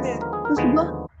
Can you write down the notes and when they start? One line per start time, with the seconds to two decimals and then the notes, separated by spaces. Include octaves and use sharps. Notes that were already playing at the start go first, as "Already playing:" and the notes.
Already playing: D#2 D3 F3 G#3 B3
0.22 A#4
0.33 G#4
0.45 A#4
0.57 D#2 D3 F3 G#3 B3 G#4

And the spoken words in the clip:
Ya Terus gue,